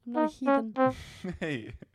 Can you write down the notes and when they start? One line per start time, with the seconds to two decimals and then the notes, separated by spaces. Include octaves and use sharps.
0.16 D#4
0.47 C#4
0.78 C4